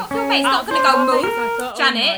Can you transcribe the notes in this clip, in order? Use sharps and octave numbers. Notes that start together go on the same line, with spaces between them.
C#4
C5
A#4